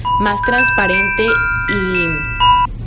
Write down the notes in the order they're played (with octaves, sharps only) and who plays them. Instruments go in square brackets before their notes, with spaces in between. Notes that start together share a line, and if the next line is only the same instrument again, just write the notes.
[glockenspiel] B5
G6
E7
D7
F6
B6
E7
B5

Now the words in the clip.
más transparente y,